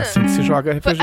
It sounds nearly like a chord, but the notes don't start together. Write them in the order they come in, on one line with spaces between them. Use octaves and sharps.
G3 A#3 C#4